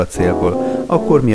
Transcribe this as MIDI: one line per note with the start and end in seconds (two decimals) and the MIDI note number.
0.16 0.47 49
0.16 0.47 52
0.16 0.47 56
0.16 0.47 63
0.16 0.47 66
0.51 0.82 34
0.51 0.82 39
0.51 0.82 47
0.51 0.82 60
0.91 1.16 37
0.91 1.16 42
0.91 1.16 57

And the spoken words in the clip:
a célból, akkor mi